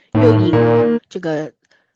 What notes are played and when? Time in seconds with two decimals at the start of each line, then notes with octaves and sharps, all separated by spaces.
0.15 A2 D#3
0.53 A#2 A#3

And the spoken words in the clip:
又引这个